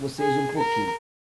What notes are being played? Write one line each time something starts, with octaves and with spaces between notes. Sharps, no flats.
G#4
A#4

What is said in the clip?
vocês um pouquinho.